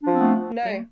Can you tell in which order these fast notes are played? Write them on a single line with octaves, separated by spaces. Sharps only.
D4 F3 C4 B3 A3